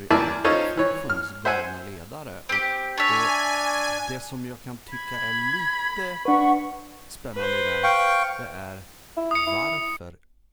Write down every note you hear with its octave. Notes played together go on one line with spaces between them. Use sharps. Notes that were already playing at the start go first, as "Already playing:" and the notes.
E2 E3 A#4 D5 E5 A5
C#4 D#4 F4 A4 C5 C#5
E3 C#5
F6
C5 E5 F#5 G#5
C4 G4
D4 C#5 D5 E5 G#5
B5 G#6
D4 B4 F#5 C#6
B4 C5
F5 G5 C#6
E4
D#6 C#7
E4